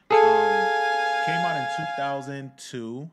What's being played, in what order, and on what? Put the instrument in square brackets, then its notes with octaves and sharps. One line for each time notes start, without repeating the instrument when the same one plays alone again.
[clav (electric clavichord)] G#4 A4 [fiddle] F5 G#5